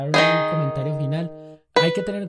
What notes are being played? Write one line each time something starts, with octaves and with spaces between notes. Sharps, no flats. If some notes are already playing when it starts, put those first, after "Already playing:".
D#3 D#4 G#4
B4